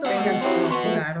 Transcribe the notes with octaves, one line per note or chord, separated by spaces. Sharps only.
B2 F#5
G#3
F#3 C4 E4 G4 C5
B3 F#4 C6 C#6
F3 G#3 A3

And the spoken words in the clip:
todo. Venga todo, claro.